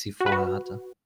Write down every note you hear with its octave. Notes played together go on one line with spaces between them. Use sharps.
F#4
B4
F#4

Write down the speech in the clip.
sie vorher hatte.